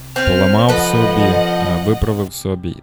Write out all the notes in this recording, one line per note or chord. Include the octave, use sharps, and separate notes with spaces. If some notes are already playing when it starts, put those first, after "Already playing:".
C4 C#4 F6
F3 A4 B4 D#5 F#5